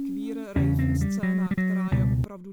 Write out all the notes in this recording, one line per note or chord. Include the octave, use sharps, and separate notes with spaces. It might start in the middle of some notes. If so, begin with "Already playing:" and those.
Already playing: C#4
E2 C#3 C#4
C4
G3
F#3
G3
F#3
C#2 B2 G3